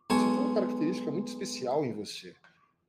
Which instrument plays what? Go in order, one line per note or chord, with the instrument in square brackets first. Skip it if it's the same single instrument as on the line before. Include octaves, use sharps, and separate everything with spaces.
[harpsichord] B1 B2 G#3 G#5 A5 C#6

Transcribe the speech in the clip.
Você tem uma característica muito especial em você.